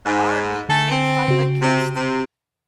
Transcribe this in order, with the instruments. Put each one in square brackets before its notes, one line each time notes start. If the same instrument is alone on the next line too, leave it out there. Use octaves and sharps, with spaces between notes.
[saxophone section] G#2 [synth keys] G#5 B5 F#6
[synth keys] D3 G#5 [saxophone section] A3 A4
[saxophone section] C4
[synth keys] C#3 F#4
[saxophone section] C3
C3